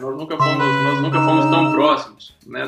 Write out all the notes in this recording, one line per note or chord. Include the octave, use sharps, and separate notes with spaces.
C#3 E5 C6
B4
D#4 E6
D4 C#5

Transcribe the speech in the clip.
Nós nunca fomos, nós nunca fomos tão próximos, né?